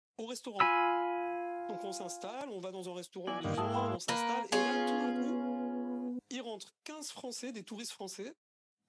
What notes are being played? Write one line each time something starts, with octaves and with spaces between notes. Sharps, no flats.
F4 G#5 B5 E6
B2 E3 D5 G#5 F#7
G2 D3 D#3 A#3
G#2 E4 G5 A5 D#6
G5 B5 C6
A#3 A#4 B4
B3 C#4 F4 G#4